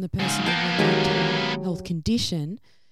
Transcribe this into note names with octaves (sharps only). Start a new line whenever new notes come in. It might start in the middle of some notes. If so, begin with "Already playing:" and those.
G#2 C#3
A#3 B3 G5 A5
D#3 F#3 G#3 G4 G#5